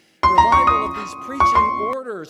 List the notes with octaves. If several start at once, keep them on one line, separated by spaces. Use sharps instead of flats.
C6
A#5
C#6
D#6
C#6
C6